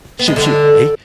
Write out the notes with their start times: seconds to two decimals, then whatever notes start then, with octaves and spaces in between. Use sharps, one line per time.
0.19 B3
0.28 G#3
0.36 D3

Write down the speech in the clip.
是不是？哎，